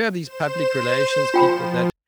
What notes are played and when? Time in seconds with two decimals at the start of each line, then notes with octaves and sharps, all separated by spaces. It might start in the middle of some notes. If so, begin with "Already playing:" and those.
0.22 C5 E7
1.34 F3 F4 G5 B5